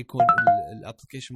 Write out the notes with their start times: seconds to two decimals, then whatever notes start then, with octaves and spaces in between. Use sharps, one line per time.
0.20 F5
0.29 E6
0.38 F#6
0.47 F5